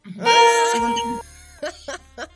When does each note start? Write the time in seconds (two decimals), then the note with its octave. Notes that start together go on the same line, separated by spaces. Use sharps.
0.26 A#4